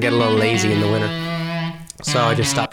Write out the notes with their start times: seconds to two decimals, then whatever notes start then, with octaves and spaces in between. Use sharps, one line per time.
0.03 C#4
0.20 B3
0.37 A#3
0.54 F#3
0.71 E3
2.08 D3
2.42 C#3